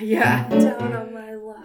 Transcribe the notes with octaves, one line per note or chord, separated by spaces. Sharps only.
B2
F#3 A3 D4
B2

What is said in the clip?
yeah. Down on my luck.